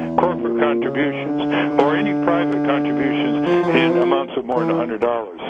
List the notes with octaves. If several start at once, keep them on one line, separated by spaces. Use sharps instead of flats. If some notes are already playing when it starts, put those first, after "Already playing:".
Already playing: E2
A#2
C#3
D3
D3
F3
F3
E3
F3
E3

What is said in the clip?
corporate contributions or any private contributions in amounts of more than $100.